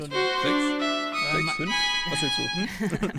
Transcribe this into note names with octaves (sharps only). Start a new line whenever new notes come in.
F#4 C5
D4
E5
D#6 C#7
G#5 B5
G#5